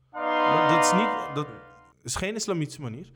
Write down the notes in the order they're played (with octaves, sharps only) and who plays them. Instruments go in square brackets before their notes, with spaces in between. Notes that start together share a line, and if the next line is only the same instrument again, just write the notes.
[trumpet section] B3 D#4 D5 F5 C6